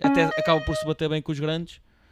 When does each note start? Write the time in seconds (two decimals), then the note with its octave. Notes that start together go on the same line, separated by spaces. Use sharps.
0.04 C#4
0.31 D#5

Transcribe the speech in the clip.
Até acaba por se bater bem com os grandes,